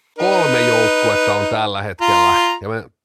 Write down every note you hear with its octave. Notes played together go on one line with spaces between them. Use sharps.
D#4 B4
F4 A#5 C6